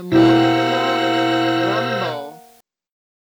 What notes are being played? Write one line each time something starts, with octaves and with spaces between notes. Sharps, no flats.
B2 A#3 E4 G4 C5 F#5 E6 A#6